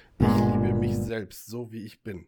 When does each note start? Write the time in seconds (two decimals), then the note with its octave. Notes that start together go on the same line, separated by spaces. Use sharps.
0.20 G1 A#2 G#3 B3